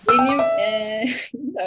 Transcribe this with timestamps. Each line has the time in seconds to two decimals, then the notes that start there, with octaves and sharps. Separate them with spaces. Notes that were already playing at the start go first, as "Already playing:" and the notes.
0.09 E6
0.19 G5
0.29 D6
0.39 E5